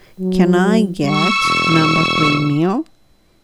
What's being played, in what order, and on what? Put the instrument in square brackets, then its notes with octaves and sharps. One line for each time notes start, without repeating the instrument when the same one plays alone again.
[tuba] F#3
[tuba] G3 [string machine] C#6 E6
[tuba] E1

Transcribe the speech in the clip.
Can I get number three meal?